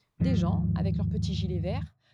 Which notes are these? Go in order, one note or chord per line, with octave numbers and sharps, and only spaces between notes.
G1 D#2 G#2 F3